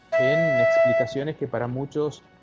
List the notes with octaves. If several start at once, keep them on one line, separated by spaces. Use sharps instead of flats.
E5